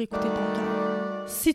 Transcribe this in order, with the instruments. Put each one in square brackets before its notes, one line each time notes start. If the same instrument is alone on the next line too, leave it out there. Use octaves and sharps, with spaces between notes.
[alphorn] D#3 [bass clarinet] G3 [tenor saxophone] A3 [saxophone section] F#4 D5